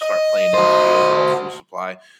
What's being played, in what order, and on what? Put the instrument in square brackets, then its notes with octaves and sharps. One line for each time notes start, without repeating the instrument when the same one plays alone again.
[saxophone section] D#5
[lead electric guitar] F#4 C5